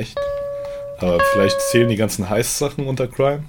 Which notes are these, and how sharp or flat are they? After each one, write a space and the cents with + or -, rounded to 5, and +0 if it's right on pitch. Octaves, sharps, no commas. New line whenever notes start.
C#5 +40
C#5 -10